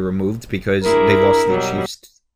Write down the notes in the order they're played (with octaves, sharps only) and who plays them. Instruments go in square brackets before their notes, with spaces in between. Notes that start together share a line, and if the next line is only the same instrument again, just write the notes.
[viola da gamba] G2 E4 G#4 [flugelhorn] A#4
[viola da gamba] B2 F#3 G3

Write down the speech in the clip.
removed because they lost to the Chiefs